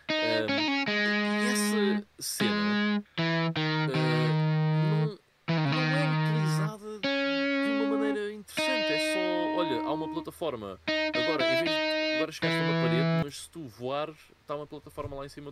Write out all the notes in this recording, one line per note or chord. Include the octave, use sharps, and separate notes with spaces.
D#4
C#4
D#4
C#4
G#3
G#3
E3
D#3
D#3
E3
D#3
C#3
D#3
C#4
D#4
D#4
D#4
E4
D#4
E3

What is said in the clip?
Ahm, e- essa cena eh, não, não é utilizada de uma maneira interessante. É só, olha, há uma plataforma. Agora, em vez de. Agora chegaste a uma parede, mas se tu voares, está uma plataforma lá em cima